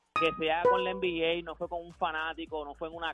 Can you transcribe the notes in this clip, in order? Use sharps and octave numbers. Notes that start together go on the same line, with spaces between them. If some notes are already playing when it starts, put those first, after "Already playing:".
D#6
B4